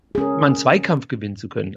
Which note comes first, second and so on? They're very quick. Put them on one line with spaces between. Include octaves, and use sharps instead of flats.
G#4 C#4 A#4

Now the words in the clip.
mal einen Zweikampf gewinnen zu können.